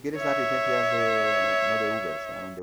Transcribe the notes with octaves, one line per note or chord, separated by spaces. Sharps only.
C#5 E5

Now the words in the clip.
quieres dar licencias de, no de Uber, se llaman de